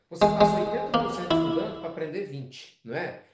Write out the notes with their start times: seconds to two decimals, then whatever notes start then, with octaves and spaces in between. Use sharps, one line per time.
0.22 G#3
0.41 G#3
0.94 A#3
1.31 E4